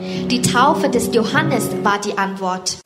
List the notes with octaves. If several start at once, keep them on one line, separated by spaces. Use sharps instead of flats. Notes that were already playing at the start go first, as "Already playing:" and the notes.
Already playing: F#2
E2
G3
G3
E2
G3
C#3
F#3